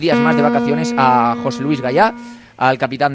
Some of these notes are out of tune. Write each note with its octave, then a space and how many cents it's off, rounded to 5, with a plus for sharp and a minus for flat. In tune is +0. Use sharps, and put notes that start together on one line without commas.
A#3 +35